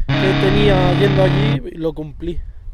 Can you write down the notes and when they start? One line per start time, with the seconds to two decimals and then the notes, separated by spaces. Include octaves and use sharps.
0.10 C#3 D#4